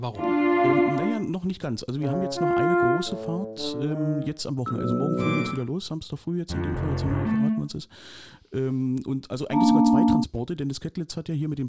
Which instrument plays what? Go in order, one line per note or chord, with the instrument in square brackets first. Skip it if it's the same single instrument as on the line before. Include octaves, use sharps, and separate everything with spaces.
[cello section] D4 F4
[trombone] C#3
F4
A2
D3
D#3
[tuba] B1 [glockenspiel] E6
[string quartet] A#2 D6
[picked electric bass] F2
F1
G1
A3
[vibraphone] A#3 C#4 D4 F5 A5 A#5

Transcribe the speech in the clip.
Warum? Ähm, naja, noch nicht ganz. Also wir haben jetzt noch eine große Fahrt ähm, jetzt am Wochenende. Also morgen früh geht's wieder los, Samstag früh jetzt in dem Fall, jetzt haben wir verraten, was es ist. Ähm, und also eigentlich sogar zwei Transporte, denn das Kettlitz hat ja hier mit den